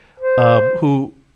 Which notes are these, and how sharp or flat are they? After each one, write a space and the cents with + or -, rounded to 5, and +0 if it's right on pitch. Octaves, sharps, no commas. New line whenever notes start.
C5 -10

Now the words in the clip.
um, who